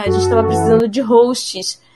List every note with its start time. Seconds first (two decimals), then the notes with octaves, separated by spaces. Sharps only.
0.06 F#2 F#4 A4
0.48 E3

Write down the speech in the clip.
A gente estava precisando de hosts.